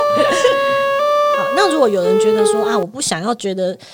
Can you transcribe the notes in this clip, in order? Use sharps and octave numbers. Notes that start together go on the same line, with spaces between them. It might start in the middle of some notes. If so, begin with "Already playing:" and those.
Already playing: D5
C#5
D5
C#5
A4
G#4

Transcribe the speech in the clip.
好，那如果有人觉得说啊，我不想要觉得